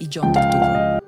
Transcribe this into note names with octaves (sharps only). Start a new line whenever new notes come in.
C#2 C#3 F3 G5
F5
G5
F5
D#5